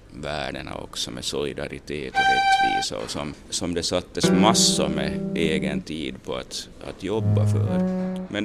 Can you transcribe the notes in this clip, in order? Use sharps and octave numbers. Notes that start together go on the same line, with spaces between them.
G5
E3 F#3 G3
G#2
F#3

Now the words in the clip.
värdena också med solidaritet och rättvisa och som, som det sattes massor med egen tid på att, att jobba för. Men